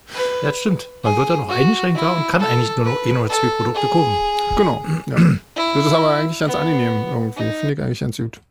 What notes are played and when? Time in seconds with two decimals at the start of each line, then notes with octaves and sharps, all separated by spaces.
0.14 B4
1.04 G#4
1.49 F#4
1.95 E4
2.40 A4
2.84 B4
3.30 A4
3.75 G#4
5.56 E4
6.46 B3
7.36 D#4